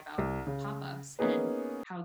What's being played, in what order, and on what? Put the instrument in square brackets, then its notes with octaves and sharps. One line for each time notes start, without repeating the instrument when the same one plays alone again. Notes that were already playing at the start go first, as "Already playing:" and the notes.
[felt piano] C2
C#3
A#3 B3 C#4 D#4 G#4 B4